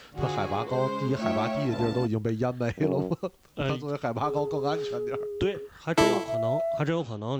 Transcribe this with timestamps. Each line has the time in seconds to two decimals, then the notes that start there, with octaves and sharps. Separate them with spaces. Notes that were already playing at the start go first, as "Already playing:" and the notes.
0.15 D3 F3 F#4 G#4
0.67 C#3 G#3 C5
1.17 A3 D#4 F4 C#5 E5 G5
1.69 G1 C#2 B3 F4 A5
2.77 F#2
4.23 G#4
5.98 E4 F4 A4
6.27 E5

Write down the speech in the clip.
它海拔高，第一海拔低的地儿都已经被淹没了吗？呃它作为海拔高更安全点儿。对，还真有可能，还真有可能。